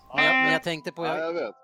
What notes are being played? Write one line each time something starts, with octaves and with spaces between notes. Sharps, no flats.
C4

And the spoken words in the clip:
Men jag, men jag tänkte på, Ja, jag jag, vet.